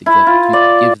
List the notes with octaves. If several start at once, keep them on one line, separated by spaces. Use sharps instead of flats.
E4
F4
D5